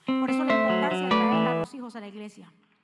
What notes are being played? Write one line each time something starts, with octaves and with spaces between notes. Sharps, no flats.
C4
C4
A3 C5 E5
F#3
F#3
A3 B4 D5
E3